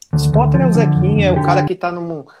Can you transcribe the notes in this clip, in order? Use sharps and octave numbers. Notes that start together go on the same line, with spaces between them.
D2
D2
F3
D3
F2
F2
D3 G4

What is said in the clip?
Spotter é o Zequinha, é o cara que está num,